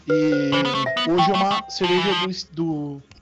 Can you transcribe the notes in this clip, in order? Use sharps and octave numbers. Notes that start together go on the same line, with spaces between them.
B4
C5
E3 C5
B3
A3
E5
B3
A3 G5
A3
A3
F3
E3
F3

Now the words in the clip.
E hoje é uma cerveja do, do